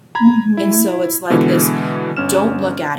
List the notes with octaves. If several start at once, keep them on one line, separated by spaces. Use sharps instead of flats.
A#5 B5 G#6
E4
B2 D3 E3 G#3
G1 C#4 F6 E7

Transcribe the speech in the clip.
Mm-hmm. And so it's like this don't look at